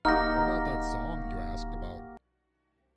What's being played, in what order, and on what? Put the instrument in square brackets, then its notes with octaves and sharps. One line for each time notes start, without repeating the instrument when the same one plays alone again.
[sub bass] D1 [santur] A#3 F#4 G4 [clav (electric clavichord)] D#4 [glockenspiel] F6 A#6